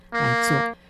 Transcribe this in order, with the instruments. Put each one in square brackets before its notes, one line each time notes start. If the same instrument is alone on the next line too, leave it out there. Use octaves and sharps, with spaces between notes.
[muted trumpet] A#3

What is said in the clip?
来做，